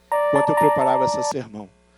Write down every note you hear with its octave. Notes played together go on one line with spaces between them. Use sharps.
D5 A#5
A5
D5
A#5
D5 A5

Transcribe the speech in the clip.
enquanto eu preparava essa sermão,